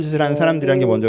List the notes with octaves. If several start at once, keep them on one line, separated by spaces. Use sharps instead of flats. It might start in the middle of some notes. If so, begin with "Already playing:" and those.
D3
F#3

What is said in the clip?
짓을 하는 사람들이란 게 먼저